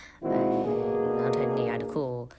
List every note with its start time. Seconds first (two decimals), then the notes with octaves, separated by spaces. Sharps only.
0.22 A#2 D#3 G#3 C4 E4 F#4
0.64 B2 D3 A#3 D4 G#4